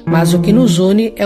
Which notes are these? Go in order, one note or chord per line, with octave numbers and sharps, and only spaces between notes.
E3 F3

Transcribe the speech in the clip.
mas o que nos une é